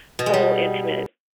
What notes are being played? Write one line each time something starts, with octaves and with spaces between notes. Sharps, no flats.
B2
G#3
G3